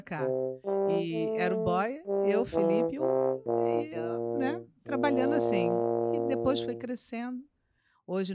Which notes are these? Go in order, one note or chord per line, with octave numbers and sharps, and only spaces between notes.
C3
G3
A3
G3
E3
C3
A#2
A#2
A#2